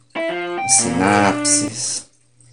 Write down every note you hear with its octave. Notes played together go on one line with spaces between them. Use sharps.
E4
F3
G5
A#2
A#4
D4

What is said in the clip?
as sinapses,